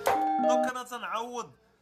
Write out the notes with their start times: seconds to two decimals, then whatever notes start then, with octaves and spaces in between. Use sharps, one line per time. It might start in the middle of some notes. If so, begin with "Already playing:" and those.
Already playing: G#4
0.09 G5
0.15 D#4
0.27 G5
0.39 B3 D#5